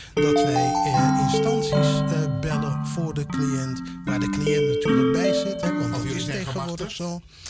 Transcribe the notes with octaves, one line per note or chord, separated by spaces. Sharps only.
F3 D4 A4
F5
G5
A5
D3 G3 C4 G5
A4
D3 G3 C4 D5
D3 F3 A3
F3 C4
G3 D4
A4
F3 A3 C4 A4
D5
F3 D4